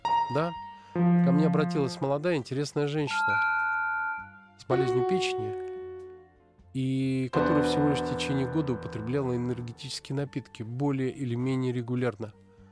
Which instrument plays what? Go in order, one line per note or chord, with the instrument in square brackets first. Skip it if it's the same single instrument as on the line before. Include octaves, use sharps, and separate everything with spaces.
[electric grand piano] A#5
F3
[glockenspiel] A5 F6
F6 F#6 D7
[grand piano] F#4
E1 B3 D4 F#4 C5 C6